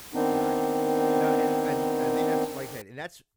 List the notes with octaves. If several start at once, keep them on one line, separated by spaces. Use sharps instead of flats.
D#3 B3 C4 D4 D#4